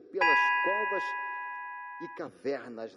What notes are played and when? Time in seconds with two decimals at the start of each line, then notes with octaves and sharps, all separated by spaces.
0.21 G#5 B5 G#6 B6 D#7 F7